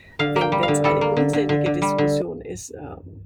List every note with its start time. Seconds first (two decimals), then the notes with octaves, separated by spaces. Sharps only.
0.19 D3 F5
0.36 A#3
0.41 G5
0.52 G3
0.63 F5
0.68 D3
0.84 G3 A4
1.01 A#3
1.17 D3
1.33 D3
1.49 D3
1.66 D3
1.82 G3
1.98 D3